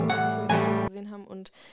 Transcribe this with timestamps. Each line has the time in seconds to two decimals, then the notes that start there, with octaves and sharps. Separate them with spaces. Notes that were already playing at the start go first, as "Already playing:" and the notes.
Already playing: A2 E3 G3
0.10 F#5
0.49 A2 E3 G3 G#5